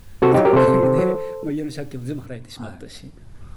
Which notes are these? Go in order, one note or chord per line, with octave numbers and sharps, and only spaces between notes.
C3 F#4 A4
F#3 D#4 G4
G4 A#4
C3 A4 C5
C3
C3
F#3